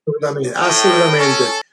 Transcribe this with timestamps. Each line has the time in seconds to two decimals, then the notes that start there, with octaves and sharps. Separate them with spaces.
0.63 A2 D#5 G5
1.19 C#4 A4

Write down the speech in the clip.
Assolutamente, assolutamente.